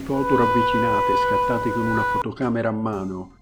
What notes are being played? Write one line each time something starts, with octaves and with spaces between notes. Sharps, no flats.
B4
B4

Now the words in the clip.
foto ravvicinate scattate con una fotocamera a mano.